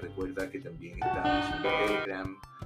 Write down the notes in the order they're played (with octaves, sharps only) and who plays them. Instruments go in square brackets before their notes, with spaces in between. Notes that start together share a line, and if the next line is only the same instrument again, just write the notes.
[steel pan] F#4 A5 [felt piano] F#5
[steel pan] D4 [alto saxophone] D#4 [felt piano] F#5
[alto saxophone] D#3 [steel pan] G4 B4 D#5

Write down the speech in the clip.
Recuerda que también estamos en Telegram.